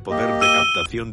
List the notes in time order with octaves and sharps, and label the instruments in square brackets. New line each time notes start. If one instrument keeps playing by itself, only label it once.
[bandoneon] A#3 G4 D#5
[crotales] E6 D#7 G7